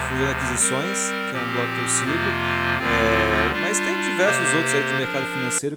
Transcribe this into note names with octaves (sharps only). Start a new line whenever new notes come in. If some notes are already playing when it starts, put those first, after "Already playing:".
Already playing: D2 C3 F3
G3 C4 A#4
A#2 F3 C4 G4
F2 C3 F3 A#3 F4
D2 D3 F3 C4 F4
G3 D4 F4
C3 A#3 G4 C5
F3 D4 A#4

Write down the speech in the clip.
Fusão Aquisições, que é um blog que eu sigo. É, mas tem diversos outros aí de mercado financeiro